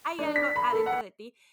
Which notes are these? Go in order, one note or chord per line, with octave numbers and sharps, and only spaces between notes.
D4
B6
B5
A4
F#5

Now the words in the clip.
Hay algo adentro de ti